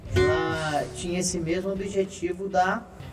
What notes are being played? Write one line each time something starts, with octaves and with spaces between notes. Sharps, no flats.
F#4 C6 D6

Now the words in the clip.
Ela tinha esse mesmo objetivo da,